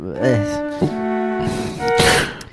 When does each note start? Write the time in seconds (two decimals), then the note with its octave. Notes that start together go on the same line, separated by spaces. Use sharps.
0.18 D4
0.84 A3 F#4
1.80 A#4 F#5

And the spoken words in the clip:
eh.